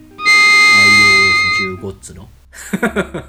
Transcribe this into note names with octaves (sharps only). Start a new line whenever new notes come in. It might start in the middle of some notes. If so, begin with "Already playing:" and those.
D#6 C7